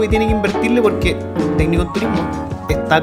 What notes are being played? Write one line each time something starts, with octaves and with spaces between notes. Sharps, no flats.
G#5
D4 F#4 A4
D3 D#3 F3
A1 D#2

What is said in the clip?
que tiene que invertirle porque técnico en turismo está